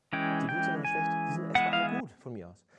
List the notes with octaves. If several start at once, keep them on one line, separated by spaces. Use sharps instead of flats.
E3 G#3 C#4 G5
G5
G#5
E3 G#3 B3 F#5
F5